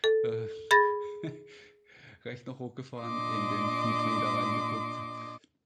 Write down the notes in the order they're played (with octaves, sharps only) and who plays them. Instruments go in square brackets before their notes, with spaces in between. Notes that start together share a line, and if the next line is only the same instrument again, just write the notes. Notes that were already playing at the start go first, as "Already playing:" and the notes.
[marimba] A4
G#4 B5 A6 A#6
[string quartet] A#2 D4 D#5 C6 D6